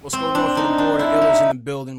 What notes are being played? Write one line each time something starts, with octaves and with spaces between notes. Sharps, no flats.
C4
D4
D#4
D4
E4
D#4